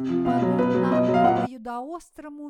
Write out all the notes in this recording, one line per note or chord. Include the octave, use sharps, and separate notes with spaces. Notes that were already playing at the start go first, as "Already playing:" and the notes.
Already playing: C3
F3
B2 F5
F#3
B2 B4
F#3
B2 D#5
F#3
F5
A#2 F#5